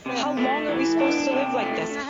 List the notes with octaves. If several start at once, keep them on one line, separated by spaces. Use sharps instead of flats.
C3
A3
E3
D4
C3
A3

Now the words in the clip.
How long are we supposed to live like this?